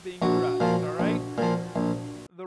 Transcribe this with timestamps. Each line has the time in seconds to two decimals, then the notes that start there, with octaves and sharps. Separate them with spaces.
0.22 A#1 F#4
0.60 A#2 F3
1.00 A#1
1.38 A#2 F3
1.76 A#1